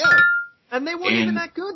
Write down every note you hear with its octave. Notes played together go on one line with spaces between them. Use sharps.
F6
A6
F6